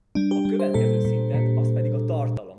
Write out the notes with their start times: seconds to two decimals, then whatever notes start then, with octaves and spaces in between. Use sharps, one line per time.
0.15 G3 D4
0.31 G4
0.45 G3
0.60 C5
0.74 A#2 A4
1.05 A#2
1.34 A#2